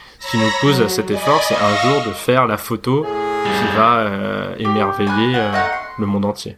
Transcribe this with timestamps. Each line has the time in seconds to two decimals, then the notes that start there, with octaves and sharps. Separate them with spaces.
0.17 C#5 A#5 B5 E6 A#6
0.61 F#3
1.07 D5 D#5 G#5 B5
1.42 D#5 F5 C#6 E6 A#6
3.01 A2 G#4
3.46 F2 G3
4.65 G4
5.07 G#5 B5 F#6
5.34 F#5 G#5
5.53 A3 D#4 F#5
5.72 C6